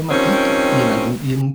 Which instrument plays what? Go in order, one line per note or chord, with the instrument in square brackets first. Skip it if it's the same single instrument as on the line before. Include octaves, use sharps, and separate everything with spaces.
[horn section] D#3 F3 G3 C4 C#4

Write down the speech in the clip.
en Matic y en, algún, y en un